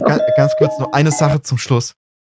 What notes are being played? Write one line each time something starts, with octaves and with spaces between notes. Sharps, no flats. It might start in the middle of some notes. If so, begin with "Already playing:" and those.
B4 D#5
D#4
D#4 F#5
D#5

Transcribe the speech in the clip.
Ga- Ganz kurz noch eine Sache zum Schluss.